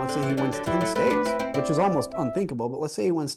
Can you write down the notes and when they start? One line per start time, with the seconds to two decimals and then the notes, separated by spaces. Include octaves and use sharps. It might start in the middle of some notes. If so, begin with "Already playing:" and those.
Already playing: C4
0.09 D3
0.23 E3
0.30 A3
0.37 E3 G3 D4
0.52 D3 F#3
0.66 E3 G3 E4
0.81 F#3 A3
0.95 A3 C4 B4
1.07 C4
1.10 B3 D4
1.25 C4 E4
1.39 C4 E4
1.54 C4 E4 D5
2.13 E5